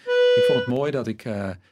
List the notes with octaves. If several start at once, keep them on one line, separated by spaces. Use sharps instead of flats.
B4